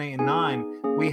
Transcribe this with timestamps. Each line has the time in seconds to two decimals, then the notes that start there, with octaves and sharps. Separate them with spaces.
0.19 B3 D#4 G#4 G#5
0.84 A#3 C#4 G#4